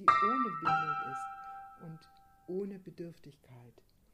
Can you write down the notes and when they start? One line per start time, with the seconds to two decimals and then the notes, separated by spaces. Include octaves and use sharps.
0.08 D6 E6 A#6 C7
0.65 G5 E6 F6